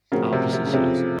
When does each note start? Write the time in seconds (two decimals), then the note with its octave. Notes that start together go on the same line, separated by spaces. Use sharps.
0.12 A2 C#3 F3 C4 F#4 A#4
0.33 C3
0.53 C3
0.66 C#3
0.73 C3 F3 C4 F4 A4